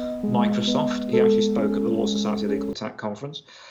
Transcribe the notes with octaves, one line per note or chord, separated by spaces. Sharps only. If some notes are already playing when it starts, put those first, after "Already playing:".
Already playing: B3 D#5
G#3
B3
G#3 A4
C#4
G#3
C#4